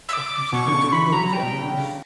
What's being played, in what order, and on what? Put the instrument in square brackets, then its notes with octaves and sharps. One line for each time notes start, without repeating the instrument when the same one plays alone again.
[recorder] E6
D6
[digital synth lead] B2 [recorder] C#6
[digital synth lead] D3
C#3
D3
[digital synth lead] E3 [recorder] B5
[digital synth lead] F#3 [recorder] A#5
[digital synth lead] G3 [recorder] G5
[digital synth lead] B2
C#3
D3
C#3